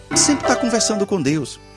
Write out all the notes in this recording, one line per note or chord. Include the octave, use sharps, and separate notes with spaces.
F2 A2 D3
G4 D5 E5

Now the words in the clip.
sempre estar tá conversando com Deus.